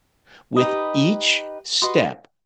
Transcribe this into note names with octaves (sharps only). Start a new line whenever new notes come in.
D#4 G4 B4 D#5
F#4 B4 D#5 C6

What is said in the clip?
with each step